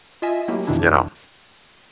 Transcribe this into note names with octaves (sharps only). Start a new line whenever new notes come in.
F4 D#5 E5 G#5
F#3 A3 A#3 E4 G4
F2 B2 D#3 E3 D4 E4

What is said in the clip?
you know